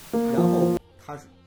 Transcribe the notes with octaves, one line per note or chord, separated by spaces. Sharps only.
A#3
F3
F3